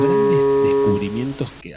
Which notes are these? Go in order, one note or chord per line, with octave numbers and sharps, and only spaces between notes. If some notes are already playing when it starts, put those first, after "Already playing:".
Already playing: C#3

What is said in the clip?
grandes descubrimientos que,